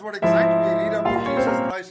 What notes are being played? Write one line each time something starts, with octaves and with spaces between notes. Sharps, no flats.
G#2 F3 G#3 E4 E5
A#2 G3 A#3 F4 F5
F4 F5
C#4 C#5
C4 C5
A#3 A#4